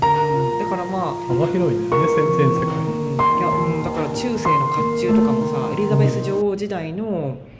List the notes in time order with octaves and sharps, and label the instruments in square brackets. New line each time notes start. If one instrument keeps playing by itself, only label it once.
[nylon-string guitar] A#4 [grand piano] A#5
[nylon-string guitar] F4
F3
F3
F4
F3
[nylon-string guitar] A#4 [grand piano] C#6
[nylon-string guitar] C4
D#3
A#3
[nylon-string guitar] D#3 [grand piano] C6
[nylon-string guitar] D#2
D#3
D#3
[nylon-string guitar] D#3 [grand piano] C6
[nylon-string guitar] A#3
A3
D#3
D#3
D#4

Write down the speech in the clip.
うん、だからまあ幅広いね。でせ全世界。うん。いや、うん、だから中世の甲冑とかもさエリザベス女王時代の